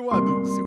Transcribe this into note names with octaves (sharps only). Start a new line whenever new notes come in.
C3 G3 A#3 C6